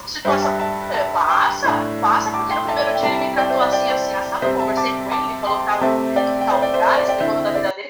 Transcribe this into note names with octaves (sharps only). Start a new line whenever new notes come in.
G2 G3 D4 C5 E5
E5 A5
E5 A5
E5 A5
G5 C6
A2 A3 D4
A5 D6
G5 C6
E5 A5
D5
E5
G5
C3 G3 E4 E5 A5
D5 G5
C5 E5
D5
D5 G5
C5
C3 G3 C4 C5 E5
E5 A5
A5 D6
A5 D6
G5 C6
C3 A3 C4 E5 A5
D5 G5
G5
C5 E5
D5 G5
C5 E5
C5
D5
D5 G5
D3 C4 E4 C5 E5
D5